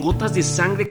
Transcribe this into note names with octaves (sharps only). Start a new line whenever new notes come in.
A#2 D3